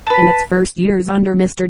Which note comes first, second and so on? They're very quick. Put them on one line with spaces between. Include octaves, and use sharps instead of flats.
A5 B4 B5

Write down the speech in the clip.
In its first years under Mr.